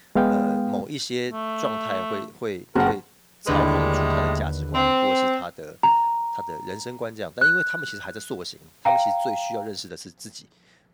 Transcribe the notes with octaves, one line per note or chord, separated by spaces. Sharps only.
G#3 B3 F5 G5
A3
F#1 F#4 A#4 F#5
D#2 A2 D3 G3 G#3 B4
C4
A#5
F#6
F5 G5 A#5